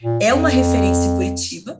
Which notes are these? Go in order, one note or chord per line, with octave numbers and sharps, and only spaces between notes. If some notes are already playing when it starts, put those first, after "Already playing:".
A#2
F2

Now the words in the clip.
é uma referência em Curitiba.